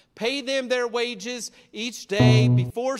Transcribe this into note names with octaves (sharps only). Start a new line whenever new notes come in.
B2